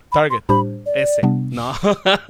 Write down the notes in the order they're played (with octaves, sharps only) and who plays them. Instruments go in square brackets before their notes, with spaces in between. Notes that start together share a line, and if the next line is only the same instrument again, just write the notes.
[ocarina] B5
C6
[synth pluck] A2 G3 D4 G4 C5 [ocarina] B5
[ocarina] D5
[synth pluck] C3 G3 B3 D4